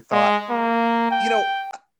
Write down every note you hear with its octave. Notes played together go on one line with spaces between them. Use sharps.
G#3
A#3
G5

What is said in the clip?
thought. You know,